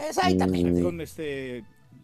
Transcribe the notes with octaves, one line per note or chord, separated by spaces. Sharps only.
F#2
F2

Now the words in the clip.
Exactamente. Con este.